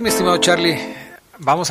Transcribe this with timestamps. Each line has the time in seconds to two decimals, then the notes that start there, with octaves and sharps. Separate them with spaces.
0.07 F3 A3 C4 D#4 E4 A4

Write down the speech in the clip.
mi estimado Charlie. Vamos